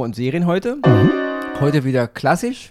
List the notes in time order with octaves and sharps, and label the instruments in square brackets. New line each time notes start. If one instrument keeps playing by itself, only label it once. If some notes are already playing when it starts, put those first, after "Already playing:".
[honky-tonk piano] C#4 D#4 F#4 C5 D5